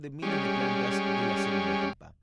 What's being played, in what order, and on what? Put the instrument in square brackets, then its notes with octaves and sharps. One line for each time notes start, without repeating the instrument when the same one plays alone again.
[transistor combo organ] G3 G#3 C#4